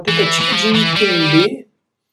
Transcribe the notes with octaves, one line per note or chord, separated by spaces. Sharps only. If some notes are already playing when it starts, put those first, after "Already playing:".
E3
E3
F3
E3
G3